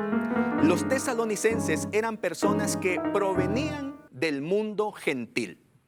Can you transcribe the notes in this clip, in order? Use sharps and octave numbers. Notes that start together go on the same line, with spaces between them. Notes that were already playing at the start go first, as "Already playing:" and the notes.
Already playing: G#3 A3
A#3
B3
A#3
D4
G2 E3 G#3 C#4 D#4
G2 E3 G#3 C#4
G2 E3 G#3 C#4 D#4
D#4
E4
D#4
F2 C3 D#3 D4